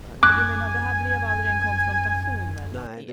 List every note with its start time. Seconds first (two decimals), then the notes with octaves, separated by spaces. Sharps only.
0.23 F#2 G#5 D6 F#6